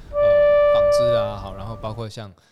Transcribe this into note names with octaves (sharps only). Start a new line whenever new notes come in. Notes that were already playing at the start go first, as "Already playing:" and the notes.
D5